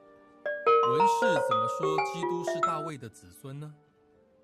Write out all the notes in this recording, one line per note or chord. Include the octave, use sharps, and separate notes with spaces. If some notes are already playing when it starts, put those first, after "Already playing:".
D5
A#4
C6
A#5
C5
C#5
D#6
G4
G#5
F4
E5
E6